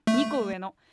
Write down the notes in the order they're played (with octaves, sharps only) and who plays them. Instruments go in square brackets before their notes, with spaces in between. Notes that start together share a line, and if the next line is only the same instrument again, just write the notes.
[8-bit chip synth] A3